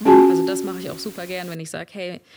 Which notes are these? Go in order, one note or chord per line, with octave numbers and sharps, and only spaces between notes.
C#4 F4 F#4 G#4 G#5 A5